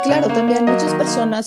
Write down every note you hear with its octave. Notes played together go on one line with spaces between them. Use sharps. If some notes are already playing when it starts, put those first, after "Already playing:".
Already playing: C#5 F#5
C#3
A#3
A#3
F#3 D#5
D#3
A#3